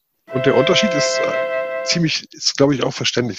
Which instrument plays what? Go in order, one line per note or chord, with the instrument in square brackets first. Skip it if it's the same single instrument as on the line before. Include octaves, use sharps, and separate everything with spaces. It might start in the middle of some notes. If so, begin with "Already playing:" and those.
[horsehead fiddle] C5 E5